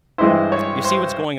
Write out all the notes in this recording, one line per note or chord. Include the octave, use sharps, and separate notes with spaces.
G2 E3 G#3 E4 C5
C#5
C5